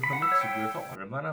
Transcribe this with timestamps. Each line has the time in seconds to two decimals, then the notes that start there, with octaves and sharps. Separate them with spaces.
0.04 B5
0.13 F#5
0.22 E6
0.32 C#5
0.41 G5